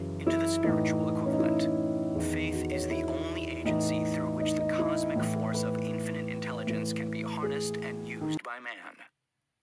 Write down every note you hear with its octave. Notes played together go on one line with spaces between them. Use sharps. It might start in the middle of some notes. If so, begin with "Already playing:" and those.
Already playing: F#2 C#3 E3 F#4
E4
A2 E3 D#4
C#4
D#4
E4
D#4
E2 D#3
F#4
C#5
E4
A2 E3 D#4
D#4
D#4
E4
A2 E3
B4
A2 E3
G#4
D#3